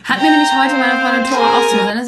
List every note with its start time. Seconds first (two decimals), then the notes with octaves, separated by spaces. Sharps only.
0.16 G5 A#5
0.63 C4 C5 F5
1.33 G#4 A#4 G#5 A#6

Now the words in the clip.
Hat mir nämlich heute meine Freundin Tora auch zugesendet.